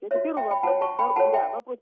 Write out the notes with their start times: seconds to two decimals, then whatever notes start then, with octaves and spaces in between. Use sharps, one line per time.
0.11 F#4 C#5 E5
0.37 E5 G5
0.51 G5 B5
0.63 F#4 C#5 F#5 A5
0.81 A5 C#6
0.99 G5 B5
1.16 F#4 A4 C#5 F#5 A5
1.34 E5 G5